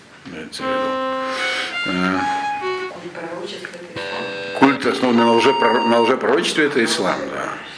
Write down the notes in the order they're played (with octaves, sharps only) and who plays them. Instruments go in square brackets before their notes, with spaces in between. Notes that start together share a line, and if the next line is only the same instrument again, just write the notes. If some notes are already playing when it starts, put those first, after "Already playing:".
[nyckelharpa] C4
F#5
F5
G#5
F#4
[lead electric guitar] B4 D5
G4 G#4
A#5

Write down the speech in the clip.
имеется в виду. Э, культ пророчества это ислам? Культ, основанный на, лжепрор... на лжепророчестве, это ислам, да.